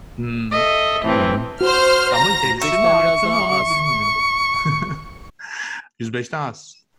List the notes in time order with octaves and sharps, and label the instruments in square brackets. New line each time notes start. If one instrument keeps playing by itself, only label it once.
[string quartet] A4 D#5 E5
A2 C3 E3 C4
[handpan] F#4 [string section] C5 F6
[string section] A#5 A#6
[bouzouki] E5 [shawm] C#6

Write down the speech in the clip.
Hmm. Hı hı. Ama eksi mi 105'ten biraz artı mı onu az. bilmiyorum. 105'ten az.